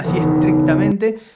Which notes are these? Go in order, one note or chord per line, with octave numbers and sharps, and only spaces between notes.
E1 C#3 E3 B3 D#4